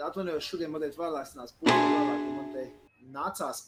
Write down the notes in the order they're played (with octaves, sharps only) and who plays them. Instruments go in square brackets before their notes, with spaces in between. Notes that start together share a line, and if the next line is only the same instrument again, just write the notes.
[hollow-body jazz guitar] D4 E4 F#4 G#4 E5 C6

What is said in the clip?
atvainojos šodien mazliet vēlāk, nāc pusstundu vēlāk, jo man te nācās